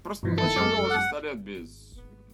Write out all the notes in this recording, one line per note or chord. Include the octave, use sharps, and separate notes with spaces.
G2 B2 E3 F3
D#3 E4 A4
F#2 G#3 D6 F6
F#5